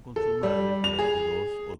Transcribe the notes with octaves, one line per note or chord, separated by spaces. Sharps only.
A4
G3
F7
G#4